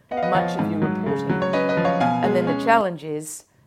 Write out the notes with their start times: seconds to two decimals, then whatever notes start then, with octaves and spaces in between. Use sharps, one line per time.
0.11 B3 D#5 F#5
0.17 F5
0.23 B4 D#5
0.35 F3 C#5 F5
0.59 G#2
0.82 F#3
1.06 C#3
1.30 F#3
1.42 C#5
1.53 C#4 B4 D#5
1.69 B4 D#5
1.77 F3
1.85 C#5 F5
2.00 B2 F5 G#5
2.24 G#3
2.47 C#4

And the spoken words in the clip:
much of your reporting. And then the challenge is